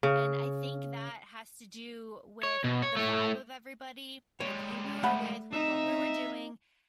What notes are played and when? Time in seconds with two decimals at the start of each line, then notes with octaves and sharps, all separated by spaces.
0.03 C#3
2.43 C#5
2.64 B2
2.82 C#5
2.97 A3 C#5
4.40 G3 G#3 C#5
5.03 A3 F#5 B5
5.53 C4 D#4 E5